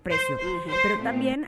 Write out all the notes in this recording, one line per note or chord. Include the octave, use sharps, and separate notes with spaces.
C5
C5
C5
A#2 A3 C4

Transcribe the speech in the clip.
precio. Pero también